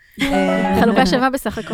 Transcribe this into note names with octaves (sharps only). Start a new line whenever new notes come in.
C#4
F#5
E5
G#5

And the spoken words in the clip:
אה, חלוקה שווה בסך הכל.